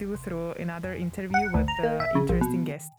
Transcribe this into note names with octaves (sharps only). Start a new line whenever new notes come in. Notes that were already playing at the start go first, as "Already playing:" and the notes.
F#5
D2
A#5
A#3
E5
C#3
A#1
B2